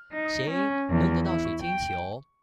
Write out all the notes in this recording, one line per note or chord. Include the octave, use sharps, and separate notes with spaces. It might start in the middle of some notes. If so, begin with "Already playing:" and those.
D#4
C#4
E2 F3
E4
G5